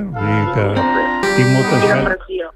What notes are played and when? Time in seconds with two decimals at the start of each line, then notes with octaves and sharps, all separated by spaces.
0.15 A4 B4 F5
0.77 C4 D4 F4 A#5
1.23 G3 G4
1.59 B3 D#4